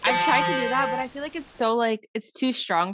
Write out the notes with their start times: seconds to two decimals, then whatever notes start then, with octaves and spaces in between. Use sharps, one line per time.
0.07 C5 A5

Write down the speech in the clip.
I've tried to do that, but I feel like it's so like it's too strong